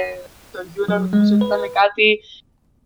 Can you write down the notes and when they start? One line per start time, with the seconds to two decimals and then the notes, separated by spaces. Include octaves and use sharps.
0.88 F#3
1.13 G#3
1.41 B4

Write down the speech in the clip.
το Euro νομίζω ότι ήταν κάτι